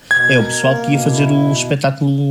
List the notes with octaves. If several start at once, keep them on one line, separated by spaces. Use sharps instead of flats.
B2 G#6
A#4
A#3
B2
E4
B2